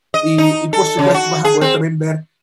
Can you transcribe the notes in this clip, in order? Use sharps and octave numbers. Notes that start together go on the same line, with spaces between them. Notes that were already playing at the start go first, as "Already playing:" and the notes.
D#5
D#4
A4
C#3
F#4
G#4
C4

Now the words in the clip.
Y, por supuesto vas a poder también ver